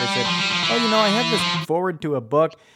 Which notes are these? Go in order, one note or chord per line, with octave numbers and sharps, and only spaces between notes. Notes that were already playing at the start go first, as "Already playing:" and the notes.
Already playing: G3
F3
G3
F3
E3
F3